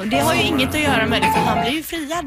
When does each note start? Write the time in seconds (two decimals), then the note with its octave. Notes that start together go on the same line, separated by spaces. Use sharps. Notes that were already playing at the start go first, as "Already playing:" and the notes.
0.13 F1 F5
0.37 F2 C#3 G#3
0.61 F#1
0.86 F2 C#3 G#3
1.10 F2
1.22 A5
1.34 D3 F3 G#3 B3 G#5
1.47 F#5
1.56 F5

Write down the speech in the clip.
och det har ju Ja, inget att göra med det för han blir ju friad